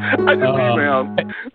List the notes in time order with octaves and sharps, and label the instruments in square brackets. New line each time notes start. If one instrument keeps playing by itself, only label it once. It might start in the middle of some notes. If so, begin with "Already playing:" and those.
Already playing: [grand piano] G#2
G#3 F#4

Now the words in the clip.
I just be Uh, around.